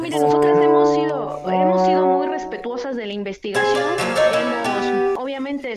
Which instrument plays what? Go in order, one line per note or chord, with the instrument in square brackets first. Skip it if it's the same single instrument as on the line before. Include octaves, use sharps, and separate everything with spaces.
[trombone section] D3
F#3
[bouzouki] C4 G#4 G#5
F4 D5
F3 F#3 G#3 A#3
D#4 A4 C#5 D5
C#4 E4
B3 G4